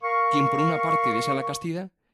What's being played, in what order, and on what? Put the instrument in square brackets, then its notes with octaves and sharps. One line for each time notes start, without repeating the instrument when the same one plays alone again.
[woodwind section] A#4 F5 C#6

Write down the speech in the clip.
quien por una parte desea la castidad,